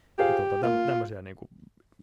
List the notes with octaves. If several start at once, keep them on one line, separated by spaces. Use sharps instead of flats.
F4 G4 G#4 C5 F5
A#3 F4